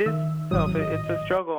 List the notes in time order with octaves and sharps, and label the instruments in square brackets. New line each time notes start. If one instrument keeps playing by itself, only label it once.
[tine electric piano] D#3 [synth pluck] E5 E6
[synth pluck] G#1 A2 F#3 [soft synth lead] D#6
[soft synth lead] D#5